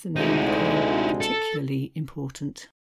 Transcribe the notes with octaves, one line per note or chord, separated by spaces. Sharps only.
D2 C3 G#3 D#4 E4
A4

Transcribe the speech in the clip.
the name became particularly important